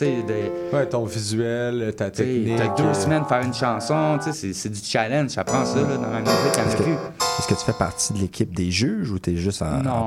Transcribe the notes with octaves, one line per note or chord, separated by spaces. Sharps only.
F3
A4
C#3 F3 G3 A3
D3 E4 F#5 A5
C#5 D#5 G#5
A#2 F5
G4 B4 E5 G5
E4 F#5 G#5
B1 B5
C3 E3 F#3 A#4 C5
B4 F5 F#5 A5 C6 D#6